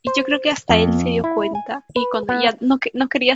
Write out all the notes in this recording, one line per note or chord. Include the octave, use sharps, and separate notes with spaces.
C5
F2
E4
G#5
B4
B3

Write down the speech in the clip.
Y yo creo que hasta él se dio cuenta y cuando ya no, no quería